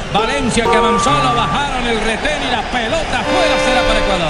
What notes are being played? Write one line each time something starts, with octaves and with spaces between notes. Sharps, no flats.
A4
F#4 A#4 D6
C#3
D4 C5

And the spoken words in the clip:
Valencia que avanzó, lo bajaron el retén y la pelota fuera será para Ecuador.